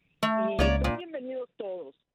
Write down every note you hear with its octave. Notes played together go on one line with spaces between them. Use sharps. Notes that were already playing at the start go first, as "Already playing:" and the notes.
A3
C#2 A#3 C#5 D5
A#2